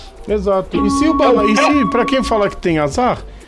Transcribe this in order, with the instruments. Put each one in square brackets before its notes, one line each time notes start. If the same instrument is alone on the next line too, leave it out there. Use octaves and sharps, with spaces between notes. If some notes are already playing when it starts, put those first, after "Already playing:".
[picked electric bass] C#4 [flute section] C#6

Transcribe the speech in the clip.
Exato. E se o Bana... E se, pra quem falar que tem azar,